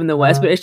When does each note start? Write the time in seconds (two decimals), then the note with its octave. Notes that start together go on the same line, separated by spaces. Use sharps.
0.16 C#3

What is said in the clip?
in the West, but it's